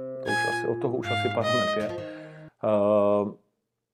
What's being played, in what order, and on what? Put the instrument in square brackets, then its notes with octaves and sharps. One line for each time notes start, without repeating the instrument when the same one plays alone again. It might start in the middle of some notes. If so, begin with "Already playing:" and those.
Already playing: [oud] C3
[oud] A#2 [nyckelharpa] G#5
[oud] G#2 [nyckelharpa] F5
[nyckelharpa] D#5
[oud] D#3
F3
D#3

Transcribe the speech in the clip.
to už asi, od toho už asi parlament je. Uh,